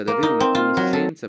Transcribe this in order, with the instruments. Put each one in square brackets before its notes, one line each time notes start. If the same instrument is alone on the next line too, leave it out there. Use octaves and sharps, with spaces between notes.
[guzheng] A#3
D#4
C4
F4
F#3
A4